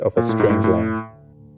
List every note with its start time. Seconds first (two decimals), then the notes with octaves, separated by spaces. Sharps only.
0.17 A#2
0.29 A2
0.40 G#2
0.50 A2
0.64 A2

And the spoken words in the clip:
of a strange land.